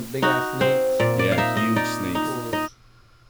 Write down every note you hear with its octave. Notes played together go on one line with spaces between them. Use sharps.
D#4 F#4
C4 C5
A#2 D5
D5
F5
D#4 E5
D#5
D#4 D5
D#4
D#4 D#5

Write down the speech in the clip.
big ass snakes. Yeah, huge snakes. Wolves.